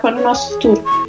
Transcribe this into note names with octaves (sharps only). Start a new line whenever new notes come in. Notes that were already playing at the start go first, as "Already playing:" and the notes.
C#5
G#5
G#4
E4
C#6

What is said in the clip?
para o nosso futuro.